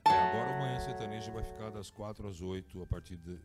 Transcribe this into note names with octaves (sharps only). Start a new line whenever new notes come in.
F#3 A3 A5